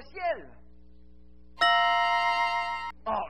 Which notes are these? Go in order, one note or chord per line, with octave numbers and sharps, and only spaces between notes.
F5 A#5 C6 E6 A#6 F#7